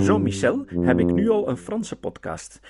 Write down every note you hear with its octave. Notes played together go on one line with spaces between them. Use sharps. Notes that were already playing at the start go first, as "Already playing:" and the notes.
Already playing: G2
F2